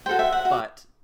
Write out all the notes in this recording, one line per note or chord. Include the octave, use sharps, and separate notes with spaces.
F#4 A4 C5 G5
E5
F#5
F#4